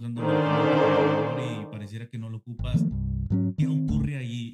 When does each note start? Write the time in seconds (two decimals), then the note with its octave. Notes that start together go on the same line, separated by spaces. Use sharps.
0.20 D3 D#3 C#4 C5 D5
2.59 G#1
2.74 D#3 F3 A3 A#3
2.91 C2 G2
3.30 G#2 F#3 C#4
3.58 D#3 C4
3.88 D#1 G#1 C#2 A3